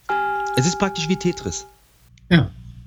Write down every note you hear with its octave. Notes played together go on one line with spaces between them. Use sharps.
G4 G#5 F6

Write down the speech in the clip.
Es ist praktisch wie Tetris. Ja.